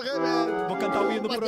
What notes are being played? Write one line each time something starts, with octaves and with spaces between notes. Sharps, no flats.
E3 E4 G4
F#3 G#4 F#5
D#2 A2 C#4 G4 F5